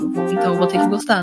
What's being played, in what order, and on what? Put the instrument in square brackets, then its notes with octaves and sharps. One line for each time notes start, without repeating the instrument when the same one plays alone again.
[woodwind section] F3 [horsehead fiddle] G4
[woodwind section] A#3 D4
F3
A#3 D4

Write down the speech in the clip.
então eu vou ter que gostar.